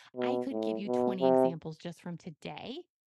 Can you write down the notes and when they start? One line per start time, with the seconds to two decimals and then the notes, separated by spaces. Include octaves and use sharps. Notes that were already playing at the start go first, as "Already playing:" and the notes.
0.16 B2
0.51 A2
0.87 B2
1.21 C3